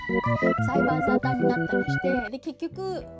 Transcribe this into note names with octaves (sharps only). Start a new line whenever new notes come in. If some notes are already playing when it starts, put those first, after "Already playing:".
Already playing: B5
F#3 A#3
A#2 D5
D#5
F3 A3 C4 E5
A2 F5
F3 G#3 B3
D#3
G#3 B3
C3 F#5
E3 G3 B3
E3
G3 B3
C#3
F#3
B3